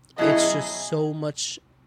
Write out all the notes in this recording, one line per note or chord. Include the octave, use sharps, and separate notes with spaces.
B2 F#3 C#4 E4 G#4 D#5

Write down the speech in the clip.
it's just so much